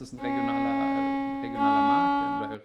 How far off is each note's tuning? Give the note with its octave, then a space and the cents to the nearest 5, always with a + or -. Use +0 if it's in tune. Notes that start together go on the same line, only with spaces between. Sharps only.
C#4 -15
C#4 +35